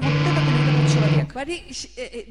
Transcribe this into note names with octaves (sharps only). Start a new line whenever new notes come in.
D3 E3